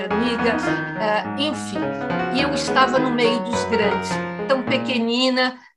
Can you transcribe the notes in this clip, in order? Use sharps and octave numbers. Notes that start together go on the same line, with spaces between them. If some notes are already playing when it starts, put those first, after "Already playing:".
Already playing: G#3
F2 G#4
A#3
F2 B3
D#4
F4
D#3 D#4
F#3
G#2
G#2
D#4
C#3 C#4
B3
F3
F#4
D#2 D#4
C#4
G#3 B3
F#4
D#3 B4
F#3 C#5
F#2 B4
A#4
F#2 G#4
A#4
F3
G#3
A#2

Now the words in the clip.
amiga. Eh, enfim, e eu estava no meio dos grandes, tão pequenina,